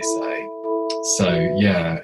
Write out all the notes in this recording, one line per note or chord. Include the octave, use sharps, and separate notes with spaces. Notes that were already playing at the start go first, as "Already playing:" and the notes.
E4 A4 E5 B5
E4 A4 E5 B5
F#4 B4 E5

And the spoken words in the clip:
say. So yeah,